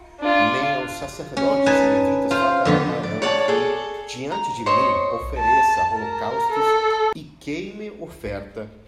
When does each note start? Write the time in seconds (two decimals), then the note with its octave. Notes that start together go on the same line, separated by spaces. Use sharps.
0.20 D4 F4
1.37 C#4
1.66 D#4 B4 G#5 A5
2.31 F4 C5 F5
2.65 F2 D3 B3
3.03 D5
3.22 C#5 D5 G#5 A5
3.48 G#4 A4
4.32 A#5
4.66 C5 C#5 D#5 C#6
5.39 A5
5.96 A#4
6.52 A4